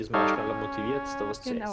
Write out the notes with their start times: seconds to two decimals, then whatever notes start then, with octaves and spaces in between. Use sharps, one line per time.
0.14 G3 D#4 A4 C#5 F5
0.36 C#4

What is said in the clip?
ist man auch schneller motiviert, da was genau, zu